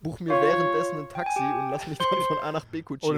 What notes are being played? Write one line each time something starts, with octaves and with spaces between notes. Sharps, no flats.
F4 C#5 F5
G5
G#5
G4 G5
C5 C6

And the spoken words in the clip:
buche mir währenddessen ein Taxi und lass mich dann von A nach B kutschieren.